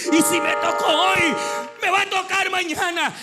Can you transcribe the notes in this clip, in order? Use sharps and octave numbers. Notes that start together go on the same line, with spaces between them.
G#4 A#4 D5